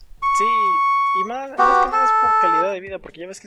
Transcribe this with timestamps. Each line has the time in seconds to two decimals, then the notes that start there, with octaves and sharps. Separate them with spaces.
0.22 C#6
1.58 B3 F#4 G4
1.92 A4